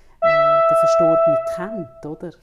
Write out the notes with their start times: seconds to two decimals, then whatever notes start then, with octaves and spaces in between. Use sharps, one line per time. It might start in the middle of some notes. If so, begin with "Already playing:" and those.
0.22 E5